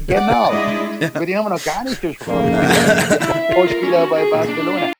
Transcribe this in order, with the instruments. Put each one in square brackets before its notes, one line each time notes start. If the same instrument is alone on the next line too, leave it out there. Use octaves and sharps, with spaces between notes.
[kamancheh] D5 F#5
[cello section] G#3 D4 E4 [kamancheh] D5 D#5
[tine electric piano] F2 G#2 C#3 [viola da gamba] A#3
[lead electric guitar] E4
E5
F4
A#4
C#4
F#4
G#4
A#2
D4
F4